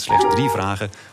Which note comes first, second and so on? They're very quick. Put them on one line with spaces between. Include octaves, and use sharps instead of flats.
A#5 G#5 G4 A#4